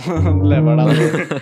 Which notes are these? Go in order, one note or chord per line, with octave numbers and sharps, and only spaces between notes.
F#2
F#2
G2
D#3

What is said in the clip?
Han lever der.